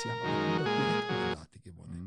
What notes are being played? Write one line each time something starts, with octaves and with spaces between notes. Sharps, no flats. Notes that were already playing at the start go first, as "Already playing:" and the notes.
Already playing: A#4
F#2 D#3 G#3
F#4
A#2 G#3 G#4
A#2 F#3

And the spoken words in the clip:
Sie haben aber 100 Direktmandate gewonnen.